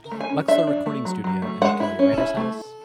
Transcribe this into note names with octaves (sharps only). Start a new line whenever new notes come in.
A3
G#5
C#4
D4 E5
D4
A3
F#3
F#3
A3
G#3 F#5
E4
C#4
E4
A3